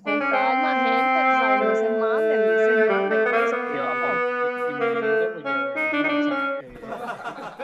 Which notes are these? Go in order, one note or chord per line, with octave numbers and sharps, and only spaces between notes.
D4
C#4
C4
A3
G3
A3
B3
A#3
B3
A#3
A#3
A3
C#4
D#4
D4
D#4
D4
C#4